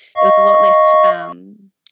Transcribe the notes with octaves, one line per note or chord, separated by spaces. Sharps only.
D#5 F5 C#6